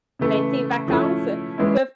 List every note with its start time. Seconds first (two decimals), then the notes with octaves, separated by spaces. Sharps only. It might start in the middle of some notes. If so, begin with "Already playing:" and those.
0.19 C#3 E3 A3
0.88 F3 A3 C#4 E4
1.58 E3 G#3 C#4 E4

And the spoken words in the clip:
ben, tes vacances peuvent